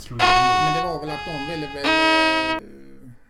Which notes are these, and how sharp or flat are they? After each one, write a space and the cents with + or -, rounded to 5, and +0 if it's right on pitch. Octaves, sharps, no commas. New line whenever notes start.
F#4 -10
G#4 +0
D#4 +45